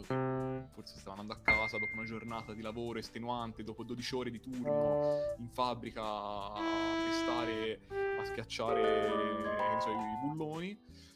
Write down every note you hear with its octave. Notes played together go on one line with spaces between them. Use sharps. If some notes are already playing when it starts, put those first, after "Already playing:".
C3
C7
D3 D5
E4
G4
G4 A4 C5 F5 D#6
A#3 G#4 D#5 D#6 F#6 A6
A3 E4 D5 D6
A#3 D#5 C6 G#6
C5 G5 A#5 B5
F#5 A5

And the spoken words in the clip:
che forse stava andando a casa dopo una giornata di lavoro estenuante, dopo 12 ore di turno in fabbrica a pestare, a schiacciare so, i bulloni